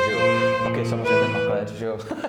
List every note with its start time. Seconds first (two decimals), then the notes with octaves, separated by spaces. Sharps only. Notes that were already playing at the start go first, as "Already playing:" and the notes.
Already playing: C5
0.09 A#2 F3
0.58 A#2 F3
1.06 A2 E3 B4